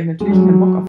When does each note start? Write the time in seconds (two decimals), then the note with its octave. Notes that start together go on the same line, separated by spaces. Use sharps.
0.20 G#3
0.26 G3
0.31 F#3